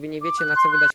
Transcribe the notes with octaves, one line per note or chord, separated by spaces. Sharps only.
D6
F#6
C6
F#6